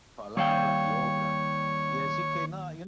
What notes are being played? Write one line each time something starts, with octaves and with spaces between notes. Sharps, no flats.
D#2 G3 C#5 F5 G5